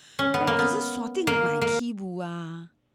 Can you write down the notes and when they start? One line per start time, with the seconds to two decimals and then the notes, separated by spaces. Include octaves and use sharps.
0.19 C#4
0.34 B3
0.47 A#3
0.59 B3
1.27 A#3
1.61 A#3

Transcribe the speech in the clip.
哎，可是山顶买起雾啊。